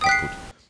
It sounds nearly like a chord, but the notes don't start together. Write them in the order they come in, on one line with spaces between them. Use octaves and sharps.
D#6 G5 B6 F#6 C7